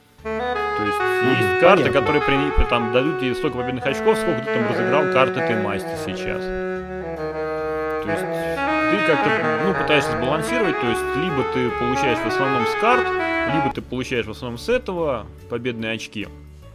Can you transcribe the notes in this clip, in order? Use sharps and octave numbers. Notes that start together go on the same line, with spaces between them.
A3
B3
G#4
G#4
F#4
F#4
A4
G#4
F#4
A4
G#4
F#4
B3
B3
A3
A3
G#3
E3
F#3
E3
F#3
F#3
E3
D#3
F#3
F#3
F#3
E3
D#3
D#3
E3
F#3
E3
C#4
D#4
D#4
C#4
G#3
A3
E3
D#3
D#3
C#3
C#3
D#3
E3
A3
E4
F#4
G#4
F#4
G#4
A4
G#4
C#4
D#4
E4
F#4
G#4
A4
G#4
F#4
F#4
E4
C#4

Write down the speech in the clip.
То есть угу, есть карты, понятно. которые при, там дадут тебе столько победных очков, сколько ты там разыграл карты этой масти сейчас. То есть ты как-то, ну, пытаешься сбалансировать, то есть либо ты получаешь в основном с карт, либо ты получаешь в основном с этого победные очки.